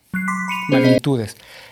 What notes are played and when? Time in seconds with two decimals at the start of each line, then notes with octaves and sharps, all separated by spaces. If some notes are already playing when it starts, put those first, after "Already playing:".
0.14 F#3 F#6 C7
0.28 C6 D6 B6
0.48 B5 C#7 D#7 F7
0.72 C4 C#4 G#4 C5
0.84 C5 D#5 B6